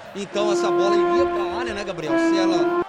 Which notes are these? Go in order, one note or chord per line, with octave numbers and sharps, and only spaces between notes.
F4
E4
F4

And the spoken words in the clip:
Então essa bola iria para a área, né, Gabriel? Se ela